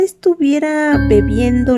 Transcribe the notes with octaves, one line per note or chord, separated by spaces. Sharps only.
C2 G#2 C#4 G6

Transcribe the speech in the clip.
estuviera bebiendo